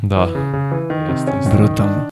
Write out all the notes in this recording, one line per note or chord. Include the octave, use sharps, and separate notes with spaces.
E3
C#3
C#3
E3
D#3
C3
C#4
D#3
D#3
D4